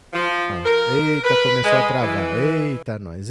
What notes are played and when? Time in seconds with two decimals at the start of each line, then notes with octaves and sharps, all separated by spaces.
0.13 F3
0.65 A#4
1.24 B4
1.64 G#3
2.01 E3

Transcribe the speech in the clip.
Ó, eita, começou a travar. Eita, nós.